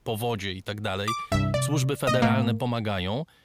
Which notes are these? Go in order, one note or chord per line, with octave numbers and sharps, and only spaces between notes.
D6
C2 G2 E3 E5
C3 D5
A#2 D#3 D#5
A2 A#3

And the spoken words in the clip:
powodzie i tak dalej. Służby federalne pomagają.